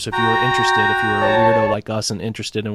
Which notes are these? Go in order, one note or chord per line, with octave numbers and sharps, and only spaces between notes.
F#4 G5 A#5
C#5 A5